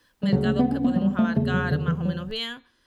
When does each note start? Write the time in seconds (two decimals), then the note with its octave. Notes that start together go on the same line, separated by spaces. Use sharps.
0.23 G3
0.32 D2 C#3 F#3
0.45 A3
0.59 B3
0.72 C#4
0.84 B3
0.96 F#3
1.02 G3
1.19 A3
1.36 E2 C#3 A3
1.54 F#3
1.71 D3
1.88 E3
2.05 F#3